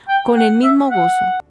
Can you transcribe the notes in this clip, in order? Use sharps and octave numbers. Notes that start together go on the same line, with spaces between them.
G5
F#5
E5
F#5